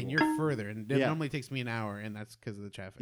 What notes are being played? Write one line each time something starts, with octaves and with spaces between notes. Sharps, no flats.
D#4 G#6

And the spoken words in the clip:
And you're further, and it Yeah. normally takes me an hour, and that's because of the traffic.